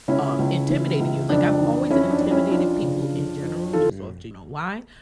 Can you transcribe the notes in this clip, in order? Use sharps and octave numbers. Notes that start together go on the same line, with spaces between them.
C#2 C#4 E4
C#2
E3
C#2
F2 D4
E3
F2 C#4 E4
D4
F2
C#4 E4
F2 D4 F4
C#3
F2
F2
E3 F4 A4